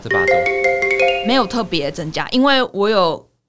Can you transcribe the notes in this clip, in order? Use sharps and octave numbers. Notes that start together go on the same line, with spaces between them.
G4 A#6
C5 F5 C7
G4 C#7
C5 F5 C7
G4 C7
C#7
C5 F5 D#7
F7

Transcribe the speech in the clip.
这八周没有特别增加，因为我有